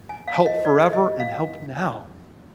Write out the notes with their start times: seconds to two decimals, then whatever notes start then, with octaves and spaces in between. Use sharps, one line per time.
0.09 G#5
0.28 F5
0.46 D#5
0.65 D5
0.93 D#5
1.20 F5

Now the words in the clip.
Help forever and help now